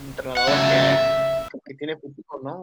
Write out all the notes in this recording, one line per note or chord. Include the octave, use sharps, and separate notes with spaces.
F#5
C#3 F#3 A3 E5